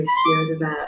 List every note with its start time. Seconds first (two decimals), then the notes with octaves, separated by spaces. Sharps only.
0.08 B5
0.16 C6
0.25 D6